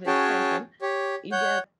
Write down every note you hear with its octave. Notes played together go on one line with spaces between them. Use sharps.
C#4 F#4 G#4 C#5 G5 A5
G4 C#5
C#5 F#5 G6